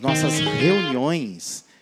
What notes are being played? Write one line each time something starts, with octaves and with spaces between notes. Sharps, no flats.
D#3 C4
C#4
G#4
F4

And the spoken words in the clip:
nossas reuniões,